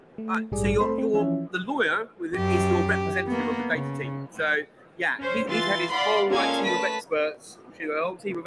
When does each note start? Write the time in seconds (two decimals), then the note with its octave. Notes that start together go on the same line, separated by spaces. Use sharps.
0.18 A3
0.51 A#1 G#2 G3 G#4 D5
0.80 A3 C4 A4 C5 B5 C6
0.98 C4
1.13 E3 F3 C#4 E5
2.37 F#2 G4
2.92 G4
3.27 A#3 B3
3.72 C#3
5.19 C#4 C5
5.48 E3 F4 C6 A6
5.89 D5 F5 F#5 B5 C6
6.30 A#2 G#3 C#4 A4 F5 G#6
6.66 A3 B4 A5 B6